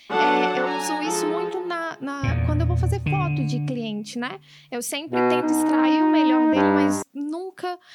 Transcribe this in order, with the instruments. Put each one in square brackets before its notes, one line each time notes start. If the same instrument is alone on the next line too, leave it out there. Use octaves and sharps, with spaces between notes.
[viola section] F#3 D4 A4 F#5 A5
G#5 A#5
F3 G#3 A4
[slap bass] E2 A#2
D3
[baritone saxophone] B2
D#4
G2